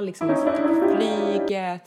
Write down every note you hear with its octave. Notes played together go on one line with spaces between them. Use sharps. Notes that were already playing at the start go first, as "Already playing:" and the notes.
E4
C#4 D#4
D4 E4
D4 E4
F4 G4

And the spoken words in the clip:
Liksom man sitter på flyget.